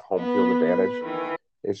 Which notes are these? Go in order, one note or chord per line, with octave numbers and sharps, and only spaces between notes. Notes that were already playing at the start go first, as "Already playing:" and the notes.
B3
B4
D#3 E3